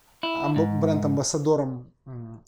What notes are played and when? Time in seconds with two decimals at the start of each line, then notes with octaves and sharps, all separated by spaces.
0.23 E4
0.56 G#2